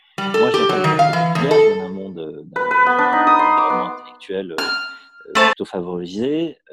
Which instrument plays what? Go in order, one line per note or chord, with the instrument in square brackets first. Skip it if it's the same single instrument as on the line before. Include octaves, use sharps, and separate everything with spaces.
[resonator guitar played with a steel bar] G3
A4
G4
F#3
D#3
F5
E3
E2
A4
[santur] B4
B4
B3
D4
D#4
D#6
C6
D6
B3
[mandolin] F6
A3 C5 A5